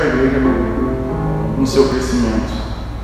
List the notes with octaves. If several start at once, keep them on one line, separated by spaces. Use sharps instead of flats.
C3 C#6
F3 A3 C#6
C3
D#3 G#3
A2
F#3 B3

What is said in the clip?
a igreja no, no seu crescimento.